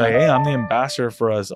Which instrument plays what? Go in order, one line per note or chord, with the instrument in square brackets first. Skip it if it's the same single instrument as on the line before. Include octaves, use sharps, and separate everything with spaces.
[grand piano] F5
D#5
D5
A5
D5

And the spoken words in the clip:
like, hey, I'm the ambassador for us.